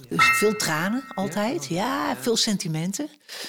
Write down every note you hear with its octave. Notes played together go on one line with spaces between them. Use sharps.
E6 A#6 C7 E7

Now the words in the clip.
Dus veel tranen altijd. Ja, veel sentimenten.